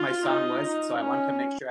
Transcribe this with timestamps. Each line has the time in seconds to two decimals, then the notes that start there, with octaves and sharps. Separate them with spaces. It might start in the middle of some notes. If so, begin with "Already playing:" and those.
Already playing: F4
0.25 D#4
0.60 D#4
0.96 C#4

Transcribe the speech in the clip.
my song was. So I wanted to make sure